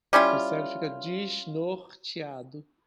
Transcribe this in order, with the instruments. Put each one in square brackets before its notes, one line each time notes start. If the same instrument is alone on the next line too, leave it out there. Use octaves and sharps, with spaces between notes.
[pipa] G3 C#4 E4 F4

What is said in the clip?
que o cego fica desnorteado,